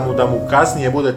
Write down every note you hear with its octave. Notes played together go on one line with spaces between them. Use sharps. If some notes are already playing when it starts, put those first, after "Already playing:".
Already playing: G1 F2 C3 D#3
C#5
D#5
F#5